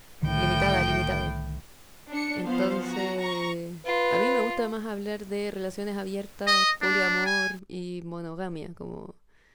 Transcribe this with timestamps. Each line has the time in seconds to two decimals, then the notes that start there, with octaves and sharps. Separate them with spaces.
0.23 C2 A2 D3 D#3 G5
2.11 D4 C#7
2.47 F3 B3 C5 F5
2.88 F#4 A#5
3.20 A#5 C#6
3.86 F4 B4
6.47 D#5
6.82 D4
7.26 G#5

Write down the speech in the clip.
limitada, limitada. Entonces, a mí me gusta más hablar de relaciones abiertas, poliamor y monogamia, como